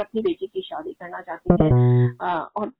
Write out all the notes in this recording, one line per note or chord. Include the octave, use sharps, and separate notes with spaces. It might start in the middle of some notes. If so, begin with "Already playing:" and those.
F3
D#3
B2